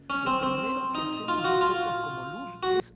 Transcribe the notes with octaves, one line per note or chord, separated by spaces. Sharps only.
C#4
C4
C4
D#4
F4
F#4
F4
F#4